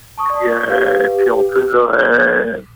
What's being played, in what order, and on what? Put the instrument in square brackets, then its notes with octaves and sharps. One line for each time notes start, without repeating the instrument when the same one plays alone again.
[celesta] A5 C#6 D#6
D5
[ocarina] G4 [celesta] B4 F5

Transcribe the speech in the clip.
Puis, euh, puis on peut là, euh,